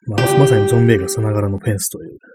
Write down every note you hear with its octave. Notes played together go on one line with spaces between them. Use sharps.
G4